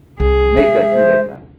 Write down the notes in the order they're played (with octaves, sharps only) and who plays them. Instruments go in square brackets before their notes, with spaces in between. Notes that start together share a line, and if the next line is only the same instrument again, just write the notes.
[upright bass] C2 [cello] G#4
[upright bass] G#3 [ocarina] E5
[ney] C5